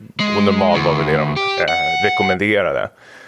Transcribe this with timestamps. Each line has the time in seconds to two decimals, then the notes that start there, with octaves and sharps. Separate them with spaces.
0.20 G#3
0.74 D2
1.36 G4
1.69 F#5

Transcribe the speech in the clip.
och normal var väl det de eh, rekommenderade.